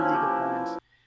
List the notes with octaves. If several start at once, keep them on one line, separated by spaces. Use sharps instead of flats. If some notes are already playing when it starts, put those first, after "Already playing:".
Already playing: F3 A#3 C#4 E4 B4
G4